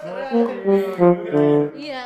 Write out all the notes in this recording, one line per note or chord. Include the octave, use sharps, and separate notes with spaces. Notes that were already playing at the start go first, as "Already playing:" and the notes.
A#3
G3
F3
D3